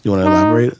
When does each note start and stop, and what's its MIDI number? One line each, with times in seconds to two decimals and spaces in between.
0.24 0.57 63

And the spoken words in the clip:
You want to elaborate?